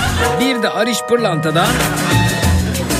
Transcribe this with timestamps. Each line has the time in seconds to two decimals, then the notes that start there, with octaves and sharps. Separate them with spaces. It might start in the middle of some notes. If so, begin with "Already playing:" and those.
0.17 B3 A#4 D#5 A#5
1.19 D#3 F#3 F#5
2.06 A5 A#6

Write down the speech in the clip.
Bir de Ariş Pırlanta'dan